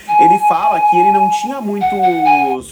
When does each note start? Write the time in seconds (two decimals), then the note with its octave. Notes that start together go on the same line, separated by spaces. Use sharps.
0.08 G#5
1.81 F#5
2.02 F#5
2.25 G#5